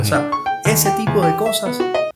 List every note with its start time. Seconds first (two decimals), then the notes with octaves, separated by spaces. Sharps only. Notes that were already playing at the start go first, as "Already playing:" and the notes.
0.14 D4
0.32 C#6
0.46 G5
0.65 D#2
0.85 G4
1.07 E2
1.23 G4
1.46 E5
1.66 B3
1.80 F#4
1.94 D#5